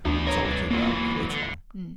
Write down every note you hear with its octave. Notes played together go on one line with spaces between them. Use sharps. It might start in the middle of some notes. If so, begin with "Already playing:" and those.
D2 E3 B3 D4
A#4 B4 C#5 G#5
C2 D4
E3 F#3 A#3 F4
D3